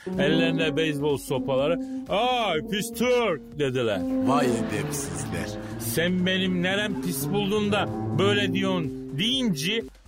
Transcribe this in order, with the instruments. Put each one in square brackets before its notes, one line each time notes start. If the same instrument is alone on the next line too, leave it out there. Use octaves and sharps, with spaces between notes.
[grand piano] F#3
G3
C4
C#4
C4
B3
C4
C#4
C4
C4
C4
A#3
A3
A#3
A#3
C4
C4
B3
A3
E3
D3
C#3
A2
G#2
A2
A#2
G#2
G#2
C3
C#3
B2
C3
C#3
C#3
D3
D3
G2
G#2
A2
A2
A2
A#2
B2
C3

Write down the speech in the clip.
Ellerinde beyzbol sopaları. Ay pis Türk dediler. Vay edepsizler. Sen benim nerem pis buldun da böyle diyorsun deyince